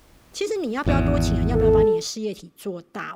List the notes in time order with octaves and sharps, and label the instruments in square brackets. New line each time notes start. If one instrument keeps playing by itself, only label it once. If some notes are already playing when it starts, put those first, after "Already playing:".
[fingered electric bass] G#1 E2
[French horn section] A4